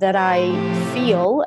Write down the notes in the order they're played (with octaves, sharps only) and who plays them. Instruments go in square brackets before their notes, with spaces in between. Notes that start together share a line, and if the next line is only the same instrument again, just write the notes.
[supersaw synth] A2 C3 A3 [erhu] C5
[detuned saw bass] F3 [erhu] G4